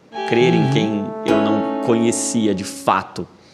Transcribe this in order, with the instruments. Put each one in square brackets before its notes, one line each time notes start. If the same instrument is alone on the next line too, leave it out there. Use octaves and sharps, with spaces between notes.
[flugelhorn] A3 [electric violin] G4 G#5
[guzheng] C#4 [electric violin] D#4 [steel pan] E4 B4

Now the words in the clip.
crer uhum. em quem eu não conhecia de fato.